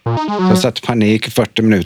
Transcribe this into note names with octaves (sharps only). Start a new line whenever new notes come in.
A#2
D#4
G#3
F#3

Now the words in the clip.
Så jag satt i panik i 40 minuter.